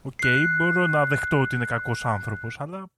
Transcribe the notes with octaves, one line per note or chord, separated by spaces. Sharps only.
F#6 C7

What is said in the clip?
Ok, okay, μπορώ να δεχτώ ότι είναι κακός άνθρωπος, αλλά.